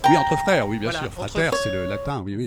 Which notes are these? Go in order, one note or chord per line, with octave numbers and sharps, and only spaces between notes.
G5 A#5
C#5